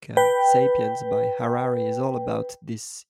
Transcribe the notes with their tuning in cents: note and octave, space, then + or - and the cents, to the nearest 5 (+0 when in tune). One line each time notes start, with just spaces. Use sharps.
B4 +0 G5 +0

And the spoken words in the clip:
um, Sapiens by Harari is all about this